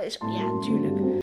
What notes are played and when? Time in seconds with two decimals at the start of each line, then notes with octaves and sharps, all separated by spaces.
0.21 A2 A5 C6
0.37 F#3 A#3
0.52 F#2
0.67 D3 A3 C4
0.84 G2
0.99 F#3 C4